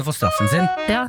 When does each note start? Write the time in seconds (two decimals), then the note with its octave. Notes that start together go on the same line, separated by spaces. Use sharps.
0.23 D#5
0.38 C#5
0.58 F#4
0.77 D#4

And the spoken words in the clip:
jo få straffen sin. Ja.